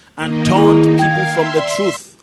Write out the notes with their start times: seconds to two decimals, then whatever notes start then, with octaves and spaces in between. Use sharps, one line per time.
0.17 D#3 A#3 D#4
0.55 E4 G#4
0.99 A#4 F5 G5 G#6
1.28 E5 C6
1.58 D5